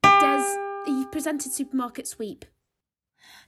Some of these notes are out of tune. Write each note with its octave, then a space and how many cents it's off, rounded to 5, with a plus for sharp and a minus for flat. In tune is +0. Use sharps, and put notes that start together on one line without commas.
G4 +30